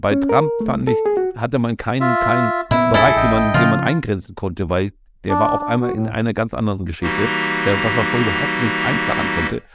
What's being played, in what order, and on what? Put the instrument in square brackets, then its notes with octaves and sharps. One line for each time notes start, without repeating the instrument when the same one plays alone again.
[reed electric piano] C#4
A#4
A3
A4
G#4
F#4
[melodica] F4 E5
[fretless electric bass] A#2 B3 [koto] E4
[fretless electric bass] E1 [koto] E4 A4 [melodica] G#4
[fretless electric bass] A1 [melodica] D#5 G5
[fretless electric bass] C#3 F3 C#4 [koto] F4
[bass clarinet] D4
D4
F#4
A2
[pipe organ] E3 G3 A#3 D#4 F#4 G4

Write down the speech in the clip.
Bei Trump fand ich, hatte man keinen, keinen Bereich, den man, den man eingrenzen konnte, weil der war auf einmal in einer ganz anderen Geschichte, äh, was man vorher überhaupt nicht einplanen konnte.